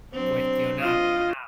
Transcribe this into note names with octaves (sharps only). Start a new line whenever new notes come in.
F#3 C4 D4 C5
F4 D#5 F5